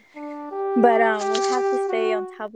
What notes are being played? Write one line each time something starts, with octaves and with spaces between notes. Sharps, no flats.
D4
G4
G4
G4
F#4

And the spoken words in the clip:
But um, we have to stay on top